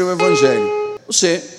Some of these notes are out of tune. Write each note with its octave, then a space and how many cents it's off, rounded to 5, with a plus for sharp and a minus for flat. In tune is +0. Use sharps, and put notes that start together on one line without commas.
G#4 +15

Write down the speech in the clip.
ao Evangelho. Você